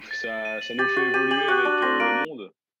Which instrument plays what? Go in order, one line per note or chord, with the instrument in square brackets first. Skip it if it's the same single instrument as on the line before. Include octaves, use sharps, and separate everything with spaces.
[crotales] A6
A6
D#7
F#7
[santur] G4 [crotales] A6
[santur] F#4 [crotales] A6
[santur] G4 [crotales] D#7
[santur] G4 [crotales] F#7
[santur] F#4 [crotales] F#6
[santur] D4 [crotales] F#6
[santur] C4 [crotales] A#6
[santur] A#3 [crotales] D7